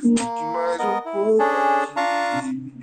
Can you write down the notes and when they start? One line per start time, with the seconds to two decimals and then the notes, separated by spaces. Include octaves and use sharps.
0.19 A#3
0.79 B3 A#4 D#5
1.05 E4
1.39 C#4 D4 G#4 A4
1.97 D4 F4 F5 A5 A#5 C#6